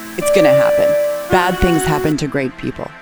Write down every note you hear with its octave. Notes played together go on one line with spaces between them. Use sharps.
D5
F#4